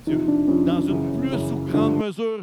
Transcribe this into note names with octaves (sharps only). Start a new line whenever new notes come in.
F2 C3 F3 D#4
D4
F2 C3 F3 C#4
F#2 C#3 E3
F#2 C#3 E3
G2 D3 F3 A3 D4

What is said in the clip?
Dieu. Dans une plus ou grande mesure,